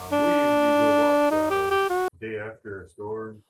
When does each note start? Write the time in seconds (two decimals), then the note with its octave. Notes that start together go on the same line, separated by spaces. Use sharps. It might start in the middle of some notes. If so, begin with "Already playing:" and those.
0.12 D4
1.31 D#4
1.50 G4
1.70 G4
1.90 F#4